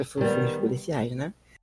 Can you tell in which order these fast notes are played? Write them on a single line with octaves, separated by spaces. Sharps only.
D#3 G3 B3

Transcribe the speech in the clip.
Eu fui, fui nos policiais, né?